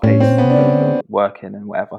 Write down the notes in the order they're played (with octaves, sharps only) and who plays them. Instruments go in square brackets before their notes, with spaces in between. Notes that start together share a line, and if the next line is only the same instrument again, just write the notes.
[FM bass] A2 [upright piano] C#4
[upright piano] C4
[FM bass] A#2
[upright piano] B3
[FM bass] C3
[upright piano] D4
[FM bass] C#3 [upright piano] C#4
[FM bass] D3